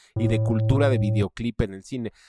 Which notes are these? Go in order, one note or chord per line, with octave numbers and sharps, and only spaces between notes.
A2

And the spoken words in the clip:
y de cultura de videoclip en el cine.